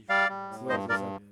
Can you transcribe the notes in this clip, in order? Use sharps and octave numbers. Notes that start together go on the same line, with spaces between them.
G3 D5 F5
G3
A2
G2 C5 D#5
G2 A#4 D5